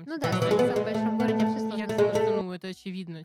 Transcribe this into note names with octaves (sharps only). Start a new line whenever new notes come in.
E3
F#3
E3
G#3
B3
G#3
A3
B3
A3
A3
A3
G#3
A3